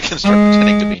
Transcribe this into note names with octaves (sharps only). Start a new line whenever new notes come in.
G#3